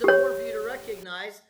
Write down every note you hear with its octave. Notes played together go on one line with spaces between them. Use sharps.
G4 C#5